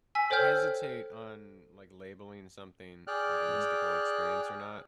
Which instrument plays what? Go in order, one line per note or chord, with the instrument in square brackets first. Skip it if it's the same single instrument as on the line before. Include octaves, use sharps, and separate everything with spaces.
[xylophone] G#5 E6 B6
A4 C5 C#5 G5 F6 G6
[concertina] G#4 D5 G5 F6 F#6